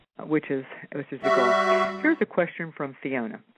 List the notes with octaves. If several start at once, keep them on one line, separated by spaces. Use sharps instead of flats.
G3 F#4 E5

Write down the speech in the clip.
which is which is the goal. Here's a question from Fiona.